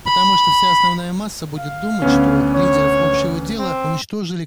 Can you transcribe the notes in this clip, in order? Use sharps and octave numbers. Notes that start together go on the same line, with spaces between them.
B5
F5
D2 B3 C#4
C#5
C4